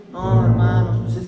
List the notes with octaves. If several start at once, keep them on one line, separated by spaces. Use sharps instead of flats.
A1 A#2